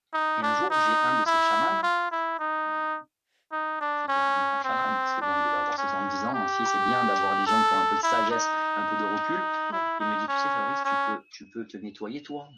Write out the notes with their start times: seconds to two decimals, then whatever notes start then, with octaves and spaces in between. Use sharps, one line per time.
0.13 D#4
0.42 D4
0.70 D#4
1.26 E4
1.83 F4
2.11 E4
2.39 D#4
3.52 D#4
3.81 D4
4.08 C#4
4.64 C4
5.21 D4
5.78 C#4
6.34 G4
7.46 A4
8.03 E4
8.31 D#4
9.72 E4
10.00 D#4
10.28 C#4
10.84 C#4